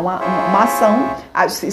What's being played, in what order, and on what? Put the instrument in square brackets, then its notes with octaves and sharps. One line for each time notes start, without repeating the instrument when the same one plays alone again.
[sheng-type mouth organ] E4 F4 G#4 C5 C#5 E5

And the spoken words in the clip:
uma, uma, uma ação, a, se,